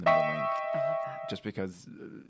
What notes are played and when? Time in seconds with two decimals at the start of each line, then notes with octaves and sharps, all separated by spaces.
0.06 D#5 E5 G5 C#6 B6